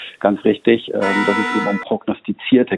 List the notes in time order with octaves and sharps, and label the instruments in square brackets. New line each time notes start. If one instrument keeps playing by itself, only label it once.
[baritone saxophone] B3 [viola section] A#4 [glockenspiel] B5 B6 [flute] E6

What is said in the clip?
ganz richtig, äh, dass es eben um prognostizierte